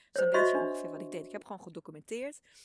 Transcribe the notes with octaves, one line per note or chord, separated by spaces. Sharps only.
C5 C#5
F#4 C#5 D#5 E5 C6 C#6
D4